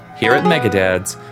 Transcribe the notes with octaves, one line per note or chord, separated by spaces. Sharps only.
B3
F#4
C#4
G#4
B3